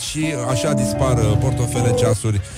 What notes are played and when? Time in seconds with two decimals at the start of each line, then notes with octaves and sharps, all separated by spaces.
0.23 D4 E4
0.64 G#3
0.95 D2 B2 F#4
1.74 G#1 D#3 B3 C4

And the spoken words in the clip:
și așa dispar uh, portofele, ceasuri,